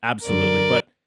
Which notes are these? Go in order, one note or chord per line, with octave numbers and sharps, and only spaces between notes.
F#2 D3 F#3 A#4 D5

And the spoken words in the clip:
Absolutely. But